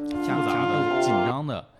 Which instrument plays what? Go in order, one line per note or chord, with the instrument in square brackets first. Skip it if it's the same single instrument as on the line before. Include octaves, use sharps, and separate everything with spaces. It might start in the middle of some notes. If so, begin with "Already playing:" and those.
Already playing: [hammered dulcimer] D3
[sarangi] F4
[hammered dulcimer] C3
A#3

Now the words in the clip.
复杂的紧张的、